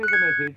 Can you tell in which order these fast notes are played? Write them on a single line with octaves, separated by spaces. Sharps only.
F#6 C#7 G#6